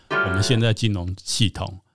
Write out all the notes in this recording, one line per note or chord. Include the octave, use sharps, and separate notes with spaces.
F#3 G3 A3 F4 G4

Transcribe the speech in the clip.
我们现在金融系统。